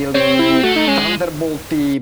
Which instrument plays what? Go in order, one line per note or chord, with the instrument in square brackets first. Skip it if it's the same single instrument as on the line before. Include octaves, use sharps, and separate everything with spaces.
[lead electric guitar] C4 [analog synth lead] C#5
[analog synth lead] E4
[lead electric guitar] A3 [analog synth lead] F#4
[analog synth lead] D#4
[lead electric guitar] G#3 [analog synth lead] C#4